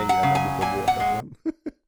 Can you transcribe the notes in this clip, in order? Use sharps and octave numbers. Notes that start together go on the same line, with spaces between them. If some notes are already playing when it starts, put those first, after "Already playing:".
Already playing: F#3
F#5
C#3
G#5
A#2 G#5
F#5
G#3